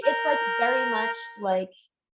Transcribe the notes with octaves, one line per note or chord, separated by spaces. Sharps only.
A#4 F6 G6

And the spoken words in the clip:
It's like very much like